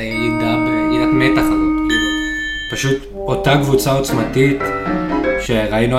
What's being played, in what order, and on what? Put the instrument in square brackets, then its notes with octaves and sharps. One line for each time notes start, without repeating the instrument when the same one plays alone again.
[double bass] D#4 [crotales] C#7
[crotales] A6 G7
[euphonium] G3
G#2
[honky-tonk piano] D#3 A#3 C#4 A#4
C2
F#1 D4 G4 B4 E6 B6
D#3 F3 F#3 A#3 D#4
C#4 D#4 F4 G#4 B5
G3 A#3 C5 G#6 C#7